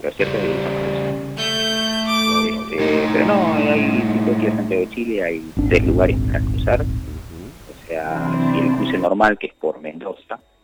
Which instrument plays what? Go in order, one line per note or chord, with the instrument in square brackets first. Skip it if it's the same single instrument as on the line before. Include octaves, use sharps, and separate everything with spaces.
[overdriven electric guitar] C#3 G3
[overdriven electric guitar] A3 [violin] G6
[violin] D6
[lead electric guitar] A2 D#4
[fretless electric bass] D#1 G#1 D4
[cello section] C3 E3 F#3 C4 D4 E4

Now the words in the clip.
Pero cierto es que cruzan por el sur. Este, pero no, hay, si tengo que ir a Santiago de Chile, hay tres lugares para cruzar. O sea, si el cruce normal, que es por Mendoza,